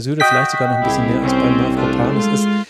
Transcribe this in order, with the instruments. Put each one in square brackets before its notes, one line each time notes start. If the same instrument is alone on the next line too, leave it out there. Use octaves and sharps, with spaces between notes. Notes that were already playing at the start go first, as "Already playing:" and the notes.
[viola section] F#4 [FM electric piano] D#5 G5 B6
[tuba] C2 [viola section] E4 G4 G#4
[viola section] C4 C#4
A3 D4 F4
[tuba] G#3 [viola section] F4 C6